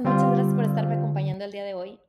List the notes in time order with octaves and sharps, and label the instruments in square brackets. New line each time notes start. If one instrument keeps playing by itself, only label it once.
[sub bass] D3 [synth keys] G3 C4 F4